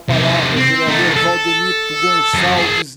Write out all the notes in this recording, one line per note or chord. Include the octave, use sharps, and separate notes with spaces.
C3 D#4
C4
A3 D#4
A4
F#2
G#4 A5